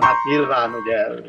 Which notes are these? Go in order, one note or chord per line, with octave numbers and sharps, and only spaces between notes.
A#5 C6 C#6 G6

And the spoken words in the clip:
Hát nyilván ugye